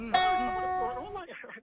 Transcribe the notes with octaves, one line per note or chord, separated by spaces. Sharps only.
F#4